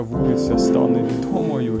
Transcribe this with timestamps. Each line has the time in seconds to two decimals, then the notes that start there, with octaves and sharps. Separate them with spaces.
0.12 F2 D3 G3 C4 F4
0.52 C3 E3 A3 C4 F4
0.91 C3 E3 A#3
1.31 C3 E3 A3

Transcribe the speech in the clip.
вулиця стане відомою,